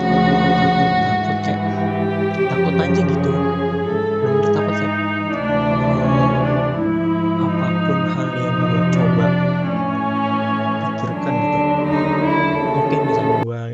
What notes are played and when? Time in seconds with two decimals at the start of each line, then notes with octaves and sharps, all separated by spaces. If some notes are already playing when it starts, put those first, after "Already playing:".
Already playing: D2 C#3 F3 F#4
0.95 G#2 E3
1.68 G4
2.40 F#2 C#3 F3
3.14 G#4
3.86 G#2 E3 A4
4.23 G#4
4.59 D#4
5.31 D2 C3 E3 D4
6.05 C#4
6.41 D4
6.77 G#2 F3 E4
7.50 D#4
8.22 F2 C3 F3 D#4
8.96 D4
9.68 A2 E3 C#4
11.13 D#2 D3 F#3 D4
11.86 D#4
12.23 E4
12.58 D#2 C#3 E3 A4